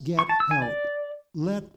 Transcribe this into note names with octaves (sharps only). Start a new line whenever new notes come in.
C#6
A5
E6
G#5
D5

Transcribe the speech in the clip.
get help. Let